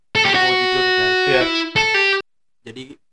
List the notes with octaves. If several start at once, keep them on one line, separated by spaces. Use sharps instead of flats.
A4
G4
F#4
E4
A4
G4